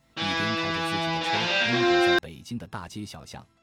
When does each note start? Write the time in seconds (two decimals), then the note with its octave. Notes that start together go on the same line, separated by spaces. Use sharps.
0.18 E3
1.21 E3
1.33 F3
1.47 G3
1.60 A#3
1.72 C4 F4